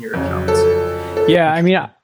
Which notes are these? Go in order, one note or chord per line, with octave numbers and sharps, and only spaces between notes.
F2 C#3 F#3
A4
A4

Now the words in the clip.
your account. Yeah, I mean.